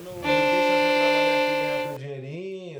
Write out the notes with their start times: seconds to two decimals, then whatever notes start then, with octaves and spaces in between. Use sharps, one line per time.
0.24 D4 C5